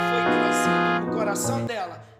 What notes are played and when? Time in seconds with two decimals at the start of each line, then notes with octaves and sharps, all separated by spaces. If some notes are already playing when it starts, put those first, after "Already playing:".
Already playing: F3 F4 G#4
0.26 B3 D#4 F#4
0.65 F3
1.05 B3 D#4 F#4
1.44 A#2